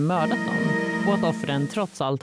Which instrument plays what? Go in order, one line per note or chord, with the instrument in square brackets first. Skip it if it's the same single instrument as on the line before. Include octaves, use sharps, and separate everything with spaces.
[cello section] F3 G3 A3 E4 A#4 D#5